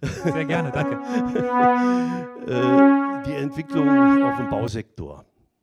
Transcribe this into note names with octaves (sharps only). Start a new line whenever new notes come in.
C#4
B3
C#4
B3
B3
C#4
C#4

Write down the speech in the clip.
Sehr gerne, danke. Äh, die Entwicklung auf dem Bausektor